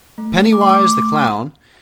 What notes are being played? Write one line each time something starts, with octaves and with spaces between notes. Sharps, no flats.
A3
A3 D6
C6
D6
A3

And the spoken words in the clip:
Pennywise the Clown,